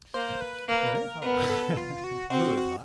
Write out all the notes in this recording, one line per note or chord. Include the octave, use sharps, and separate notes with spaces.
A#3 C5
B4
A#3 B4
A#4
B3 A#4
A4
F4
F#4
C4 F#4
F#4